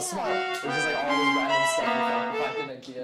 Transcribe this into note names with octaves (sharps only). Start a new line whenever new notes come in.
F#4 F5
B3 G5
C#4 C6
E5 B5
A#3 B3
A4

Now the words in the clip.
smart. It's just like all this random stuff you found to find in IKEA.